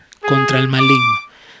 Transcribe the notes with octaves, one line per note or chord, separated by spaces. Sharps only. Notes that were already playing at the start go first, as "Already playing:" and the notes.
G#4
D6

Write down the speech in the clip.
contra el maligno